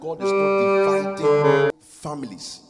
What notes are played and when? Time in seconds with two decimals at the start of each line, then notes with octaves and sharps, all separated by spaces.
0.20 G3
1.22 D3
1.43 C#3